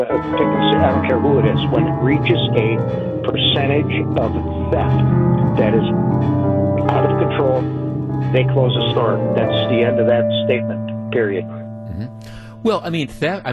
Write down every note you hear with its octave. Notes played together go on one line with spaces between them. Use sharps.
D#2 A4 B4
D#2
B4 C#5
G#3
G#4
D#3
F#2
A3
E3
C#3
D2
A3
E3
C3
A4
A#2 G#4
G3 G#4 A#4
A#2
A4 B4
G3
F2 A#4 C5
F#3
D#3
C3
G2 G4 A4
A3
F#3 G4 A4
D#3
E2
E2
G3
B2
C2 G#4
G#3
F3
A#2
D2
G#3
F3
C3
G2
G2
G3
D#3
C2 A4
G#4
G3 G4 A4
E3
C3
D#2 G#4
D#2
G3 G4
D3
C2 G#4
C2
G3
A#2
B4
A#2 G#4 A#4
A#2
A3 C5 D5
F#3
A2 D5 E5